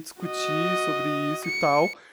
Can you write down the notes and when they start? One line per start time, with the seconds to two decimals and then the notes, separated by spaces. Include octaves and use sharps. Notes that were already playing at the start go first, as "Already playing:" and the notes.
0.22 F#4 D#5
1.45 C#7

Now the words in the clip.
discutir sobre isso e tal,